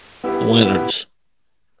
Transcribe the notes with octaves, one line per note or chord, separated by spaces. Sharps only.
B3 E4 G4
B3 E4 G4